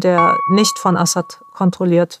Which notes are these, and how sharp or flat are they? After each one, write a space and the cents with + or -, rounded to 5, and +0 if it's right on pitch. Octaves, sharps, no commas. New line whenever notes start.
C#6 +15